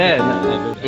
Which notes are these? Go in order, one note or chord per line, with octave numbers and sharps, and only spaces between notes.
F#2 D4
G#4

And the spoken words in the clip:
É, né, é verdade.